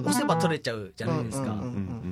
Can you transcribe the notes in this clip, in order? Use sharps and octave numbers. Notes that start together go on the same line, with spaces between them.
D4
B3
D4
E3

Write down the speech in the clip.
もう押せば撮れちゃうじゃないですか。